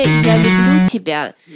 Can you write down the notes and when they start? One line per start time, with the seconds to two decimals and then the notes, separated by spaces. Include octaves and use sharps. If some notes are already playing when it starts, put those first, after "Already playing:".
0.05 D#3
0.25 E3
0.36 E3
0.44 F#3